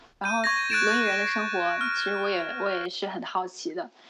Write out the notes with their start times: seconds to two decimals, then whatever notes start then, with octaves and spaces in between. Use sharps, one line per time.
0.24 G6 D#7
0.44 C#6 G#6 A#6
0.70 F#6 A6 D7 E7
1.81 F6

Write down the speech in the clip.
然后轮椅人的生活，其实我也我也是很好奇的。